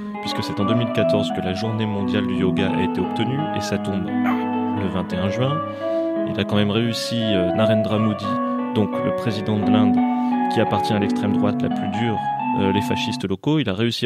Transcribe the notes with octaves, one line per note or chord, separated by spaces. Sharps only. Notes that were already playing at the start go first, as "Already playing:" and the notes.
Already playing: G#3
G#4
D4
C#5
B4
B2 D5
E5
D5
E2 E5
G#3 F#5
D4 B4
B2
E2
G#4
B3 A4
A4
G#2 G#4
G#3 G#4
G#2
B3
A4
G#2
A4
G#3 B4
G#2 C#5
C#4 D5
E4
G#3
C#3
C#4
E4
F#5
G#3 E5
C#3 D5
C#5
D5
B3 C#5
D4 B4
F#3 C#5
D3 D5
B3 F#5
D4 F#5
F#3 G#5
D3 G#5
B3
C#3
G#3 F#5
G#5
C#3
G#5
B3 A5
A5
C#3
A5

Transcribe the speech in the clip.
puisque c'est en 2014 que la journée mondiale du yoga a été obtenue, et ça tombe le 21 juin. Il a quand même réussi, euh, Narendra Modi, donc le président de l'Inde, qui appartient à l'extrême droite la plus dure, euh, les fascistes locaux, il a réussi